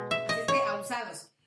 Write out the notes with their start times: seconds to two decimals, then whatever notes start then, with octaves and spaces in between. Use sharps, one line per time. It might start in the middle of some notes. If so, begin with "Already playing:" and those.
Already playing: B2 G#3
0.11 E5
0.29 D#5
0.48 C#5